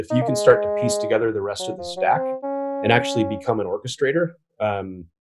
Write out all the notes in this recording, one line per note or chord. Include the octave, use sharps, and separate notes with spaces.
D#4
A#3
G#3
F#3
F3
F#3
C4
C#4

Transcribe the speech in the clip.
if you can start to piece together the rest of the stack and actually become an orchestrator, um,